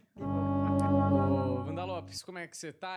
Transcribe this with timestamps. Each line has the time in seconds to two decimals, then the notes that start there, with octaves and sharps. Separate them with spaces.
0.18 G1 C#4